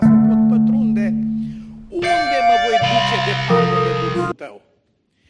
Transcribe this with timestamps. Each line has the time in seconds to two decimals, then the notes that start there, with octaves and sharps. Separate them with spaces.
0.02 D3 A3
2.04 D5 F5 G6 C7 C#7
2.81 C2 B5
3.50 F3 A4 A#4 D#6
4.13 F4